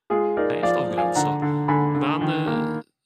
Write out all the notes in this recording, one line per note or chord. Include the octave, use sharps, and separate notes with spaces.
G#3 F4 G#4
D#4 A#4 D5
F3 D5 F5
F3
F5 G#5
D3 F#5 A#5
D3
D3 G#5 B5
D3
D#3
A#3